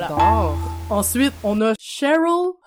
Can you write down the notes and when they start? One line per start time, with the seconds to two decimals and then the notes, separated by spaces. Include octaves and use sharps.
0.17 E2 A5